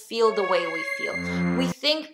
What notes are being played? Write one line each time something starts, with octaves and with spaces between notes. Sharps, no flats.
C#5
C7
F2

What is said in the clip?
feel the way we feel. We think